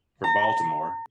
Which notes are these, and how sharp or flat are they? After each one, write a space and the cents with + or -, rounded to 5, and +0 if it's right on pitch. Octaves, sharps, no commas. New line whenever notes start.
A#5 -35